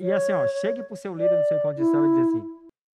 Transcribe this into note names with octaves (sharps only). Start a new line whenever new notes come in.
C#5
D5
E4